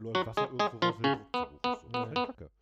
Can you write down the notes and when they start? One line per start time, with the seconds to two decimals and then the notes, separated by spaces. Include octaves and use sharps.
0.15 F#3 F#4
0.37 G#3 G#4
0.59 G#3 G#4
0.82 F3 F4
1.04 C#3 C#4
1.34 B3
1.64 B3
1.94 B3
2.16 B3